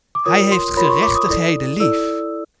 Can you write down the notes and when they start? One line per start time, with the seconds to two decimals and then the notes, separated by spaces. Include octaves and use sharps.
0.15 D6
0.26 F4 A#4 C#5 D#6
0.52 C6
0.76 F4 A#4 C#5 B5
0.84 C6
0.89 C#6
1.03 D6
1.15 D#6
1.28 E4 A4 D5
1.80 E4 A4 D5 E6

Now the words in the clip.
Hij heeft gerechtigheden lief.